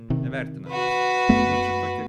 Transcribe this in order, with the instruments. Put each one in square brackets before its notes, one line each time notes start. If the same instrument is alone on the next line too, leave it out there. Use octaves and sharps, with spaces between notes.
[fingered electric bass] C3 D#3
[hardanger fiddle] F#4 B4
[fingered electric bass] F#2 A3 B3